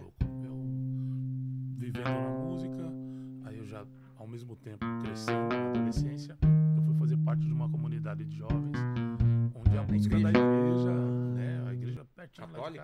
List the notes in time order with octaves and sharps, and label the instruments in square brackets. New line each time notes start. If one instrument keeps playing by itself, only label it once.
[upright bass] C3
B2
C3
A#2
A2
A#2
B2
A#2
D3
D#3
D3
B2
A#2
A#2
G#2
G#2
G#2
B2